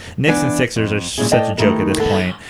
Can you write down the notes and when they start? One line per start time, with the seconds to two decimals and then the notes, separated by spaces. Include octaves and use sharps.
0.27 E3 B3 D4 G#5
0.76 F2
1.18 A#2 C#3 G3 C#4 E4 G#4
1.31 A2 A4 D5 D#5 G5 A5
1.58 D#3 A3 D#4 E4 G4 A#4
2.00 D#2 A4 B4 F#5 A5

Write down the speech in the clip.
Knicks and Sixers are such a joke at this point.